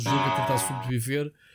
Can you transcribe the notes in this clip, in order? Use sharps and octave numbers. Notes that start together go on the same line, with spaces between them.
F#2 F#3